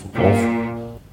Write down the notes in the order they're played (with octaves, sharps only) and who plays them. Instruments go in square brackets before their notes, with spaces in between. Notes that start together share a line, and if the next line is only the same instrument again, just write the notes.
[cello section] A#2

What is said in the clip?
rauf